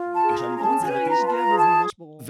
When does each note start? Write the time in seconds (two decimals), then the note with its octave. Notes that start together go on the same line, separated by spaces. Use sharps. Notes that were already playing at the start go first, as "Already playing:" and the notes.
Already playing: F4
0.14 A5
0.23 G#4
0.38 A#5
0.55 C#4 A#5
0.63 A5
0.86 B4 G#5
1.09 A#5
1.17 F4
1.26 A5
1.33 A#5
1.49 G#4
1.57 A5